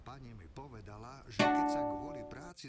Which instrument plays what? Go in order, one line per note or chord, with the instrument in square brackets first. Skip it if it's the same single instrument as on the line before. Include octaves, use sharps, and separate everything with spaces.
[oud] D4 F#4